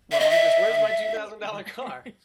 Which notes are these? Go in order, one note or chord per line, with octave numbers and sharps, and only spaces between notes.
E5
D#5
E5